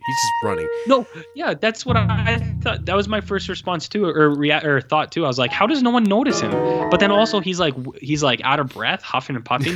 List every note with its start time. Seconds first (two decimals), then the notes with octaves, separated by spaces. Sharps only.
0.04 A#5
0.42 A#4
1.88 E2 A2 C#3 F3
5.48 G#5 F7
6.30 E3 G#3 F4 D5 D#5 D6
6.51 E2 B2 D3 D#4
6.79 A3 A5 B5 A#6
7.15 G6 A6